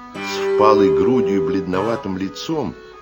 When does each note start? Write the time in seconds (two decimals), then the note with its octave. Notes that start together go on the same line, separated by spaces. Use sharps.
0.15 G2 G3
1.73 C#3